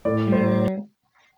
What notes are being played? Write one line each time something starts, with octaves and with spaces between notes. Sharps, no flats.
A2 D5
A2 C5